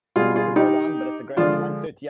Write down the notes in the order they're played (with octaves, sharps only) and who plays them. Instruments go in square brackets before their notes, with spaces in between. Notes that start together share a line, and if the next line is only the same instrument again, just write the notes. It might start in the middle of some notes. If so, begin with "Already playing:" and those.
[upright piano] B2 G3 F4 G#4
F4 G#4
D#4 G4
D3 F3 G#3 D4 F4